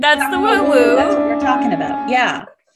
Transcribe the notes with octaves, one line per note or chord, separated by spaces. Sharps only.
C#4
C#4
D4
E4
D4
C#4
C#4